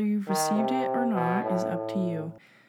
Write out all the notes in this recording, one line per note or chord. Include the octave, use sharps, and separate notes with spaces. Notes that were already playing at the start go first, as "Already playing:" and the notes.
D#3
C3
B2
A2
A2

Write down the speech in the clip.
you've received it or not is up to you.